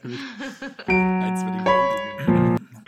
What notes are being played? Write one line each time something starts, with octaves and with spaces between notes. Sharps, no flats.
F#3 D7
C#5 B5
A#2 F3